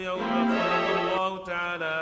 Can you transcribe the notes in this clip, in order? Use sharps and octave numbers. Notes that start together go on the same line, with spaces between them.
A#3 C4 E4 G4
F3 G4 A4 C#5 D#5 E5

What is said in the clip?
يوم خلق الله تعالى